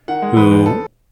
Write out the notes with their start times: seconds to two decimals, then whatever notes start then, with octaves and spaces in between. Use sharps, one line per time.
0.08 D#3 F#5
0.22 G#3
0.37 E2 B4
0.51 E2
0.66 A4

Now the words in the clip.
who